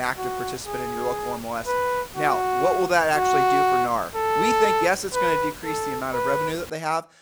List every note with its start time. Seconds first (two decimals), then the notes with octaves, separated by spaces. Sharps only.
0.18 F#4
0.67 G#4
1.67 B4
2.16 F#4
3.15 F#4
4.15 A4
5.14 B4
5.64 A4
6.13 B4